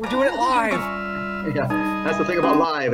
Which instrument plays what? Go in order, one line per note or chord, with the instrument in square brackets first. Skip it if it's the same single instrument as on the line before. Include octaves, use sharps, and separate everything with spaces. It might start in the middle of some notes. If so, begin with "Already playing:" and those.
[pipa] C#3 D4 [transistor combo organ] A#5
[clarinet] G3 [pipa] C#4 A#5 C#6 [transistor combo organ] F4 E5
[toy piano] D#4 [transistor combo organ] G#4 D#5
[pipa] E4 G#5
[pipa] E3 [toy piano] C#4 F#4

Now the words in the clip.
We're doing it live. Yeah, that's the thing about live.